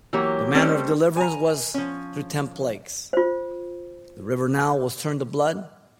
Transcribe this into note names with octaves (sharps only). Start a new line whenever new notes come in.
E3 F#3 A#3 G4 C#5
G3 A3 C4 C#4 C5
G#5 A#5
F3 C#4
F4 C5